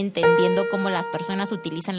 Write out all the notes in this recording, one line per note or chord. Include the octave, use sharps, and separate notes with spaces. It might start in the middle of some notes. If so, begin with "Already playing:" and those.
A#4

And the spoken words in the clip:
entendiendo cómo las personas utilizan